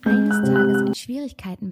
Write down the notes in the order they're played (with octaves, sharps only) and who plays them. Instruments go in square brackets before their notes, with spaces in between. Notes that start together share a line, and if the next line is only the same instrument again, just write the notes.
[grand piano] G#3 G6
F#6
C3
F#6
F#6